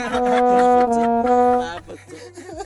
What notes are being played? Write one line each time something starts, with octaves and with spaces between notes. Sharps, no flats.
B3
A#3
B3